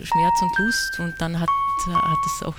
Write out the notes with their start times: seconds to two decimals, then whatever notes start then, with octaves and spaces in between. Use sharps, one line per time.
0.12 A#5
0.56 G6
1.48 C#6
1.95 C#6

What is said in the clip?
Schmerz und Lust und dann hat hat es auch